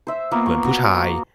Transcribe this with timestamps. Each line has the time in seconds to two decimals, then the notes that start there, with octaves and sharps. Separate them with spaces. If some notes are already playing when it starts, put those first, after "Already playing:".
0.07 C5 E5
0.31 A#3 B3 F4
0.46 C#6
0.65 F#4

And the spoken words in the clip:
เหมือนผู้ชาย